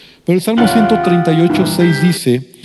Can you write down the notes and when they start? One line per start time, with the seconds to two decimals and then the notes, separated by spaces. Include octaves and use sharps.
0.58 E2 C#3 C#4 F4 G4 F#5
1.04 D#6
1.50 C2 D#3 E3
1.81 G4